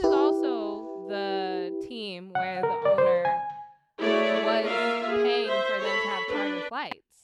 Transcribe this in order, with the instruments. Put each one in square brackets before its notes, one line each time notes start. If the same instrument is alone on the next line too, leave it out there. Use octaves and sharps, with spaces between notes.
[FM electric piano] E4 G4 B4
[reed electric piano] F#5
A#4
D5
C5
G#5
[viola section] A3 E4 F#4 G#4 C#5 D5
A#3 F4 A#4 E5 F5
G#4
C5 E5
A4 C#5 B5
D4 B4